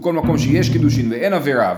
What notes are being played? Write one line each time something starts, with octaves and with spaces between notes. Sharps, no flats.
D#1 A#2 D3 B3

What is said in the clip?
כל מקום שיש קידושין ואין עבירה